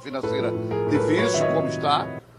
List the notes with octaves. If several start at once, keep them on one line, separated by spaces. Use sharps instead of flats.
A2 A4 B4
F3
A2
F3 G#4 A#4
A2 A#4
A4 B4
F3
F#3 B4 C#5
D#3 E5
C#5 D#5
C3